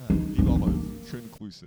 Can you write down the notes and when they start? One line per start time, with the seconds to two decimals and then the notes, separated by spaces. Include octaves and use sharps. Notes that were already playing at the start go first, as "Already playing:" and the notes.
0.10 D#4
0.38 D4
0.47 C4
0.56 D4
0.67 A#3